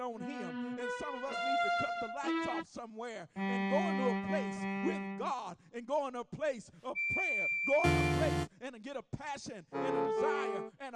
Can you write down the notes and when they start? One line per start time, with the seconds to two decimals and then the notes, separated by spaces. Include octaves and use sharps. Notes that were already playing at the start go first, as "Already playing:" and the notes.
0.18 B3
0.82 B4
1.31 F5
2.24 E4
3.37 G3
4.27 G3
4.59 G3
6.96 D7
7.84 E2 D3 F4
9.74 C#3 F3 A4
10.17 A3 G4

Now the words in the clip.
on him. And some of us need to cut the lights off somewhere and go into a place with God and go into a place of prayer. Go into a place and get a passion and a desire and